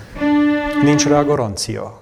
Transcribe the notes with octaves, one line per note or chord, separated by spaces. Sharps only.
D4